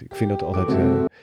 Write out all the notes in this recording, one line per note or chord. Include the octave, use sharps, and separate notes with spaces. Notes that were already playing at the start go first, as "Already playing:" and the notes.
G4
E3 A3 D6
C3 G#3 C4 F#4 A4 E5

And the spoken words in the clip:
Ik vind dat altijd, eh,